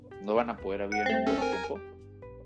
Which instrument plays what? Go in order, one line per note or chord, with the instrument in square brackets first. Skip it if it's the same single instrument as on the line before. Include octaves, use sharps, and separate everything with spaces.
[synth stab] F#5
A3 C4
[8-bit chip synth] C#4 A4
A#4 G#5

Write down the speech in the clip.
no van a poder abrir en un buen tiempo.